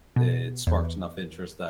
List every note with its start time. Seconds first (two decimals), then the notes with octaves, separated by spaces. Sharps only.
0.16 B2
0.67 E2